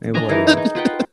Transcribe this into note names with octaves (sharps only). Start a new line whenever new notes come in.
D4 D#5 G#5 A#5
E3 D#4 G#4 A#4
D#4
F4 B4 F#5 G5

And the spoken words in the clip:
Et voilà.